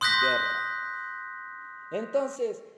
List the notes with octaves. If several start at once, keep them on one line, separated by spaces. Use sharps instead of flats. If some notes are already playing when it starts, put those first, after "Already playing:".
C6 D#6 F#6 G6 A#6 B6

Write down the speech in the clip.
guerra. Entonces,